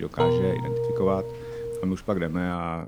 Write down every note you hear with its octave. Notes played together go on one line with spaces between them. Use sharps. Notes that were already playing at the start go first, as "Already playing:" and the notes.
B2 A#4